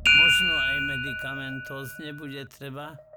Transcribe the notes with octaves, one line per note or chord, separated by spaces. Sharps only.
F#6 D7 D#7 F7